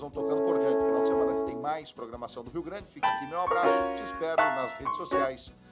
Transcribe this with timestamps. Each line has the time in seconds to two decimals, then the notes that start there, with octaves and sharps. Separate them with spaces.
0.16 C#4 E4 A4
3.03 G5 A5 B5
3.47 A#4 C#6
3.63 C#4 F4 F#4 A#4 C#5
4.38 E5 F5 A5 A#5 C#6 F#6
4.85 C6 C#6
5.11 C#4 F#4 C#5